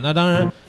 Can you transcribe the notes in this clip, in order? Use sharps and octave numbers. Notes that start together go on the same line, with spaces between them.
A#2 F3